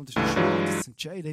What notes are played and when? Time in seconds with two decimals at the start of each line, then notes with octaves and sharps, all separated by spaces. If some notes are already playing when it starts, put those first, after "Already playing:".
0.16 C#2 G2 E3 A3
0.36 G2 E3 F#3 G#3 F4